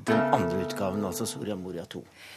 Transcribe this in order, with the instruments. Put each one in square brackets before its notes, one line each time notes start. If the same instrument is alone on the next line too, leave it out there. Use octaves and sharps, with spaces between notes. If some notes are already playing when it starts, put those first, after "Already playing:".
[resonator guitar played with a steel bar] C#3 A3 [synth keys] B3 A4 A#4